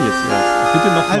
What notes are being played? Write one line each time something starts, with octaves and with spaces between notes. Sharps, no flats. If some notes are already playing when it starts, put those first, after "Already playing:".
Already playing: C4 G4
G6
D4 F4 G#4 F6
D#6